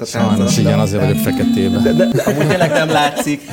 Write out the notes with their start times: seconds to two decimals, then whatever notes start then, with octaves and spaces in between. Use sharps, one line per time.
0.20 G3
0.30 A3
0.41 G3
0.50 D#3
1.01 D3
1.14 A3
1.28 C4
1.42 A#3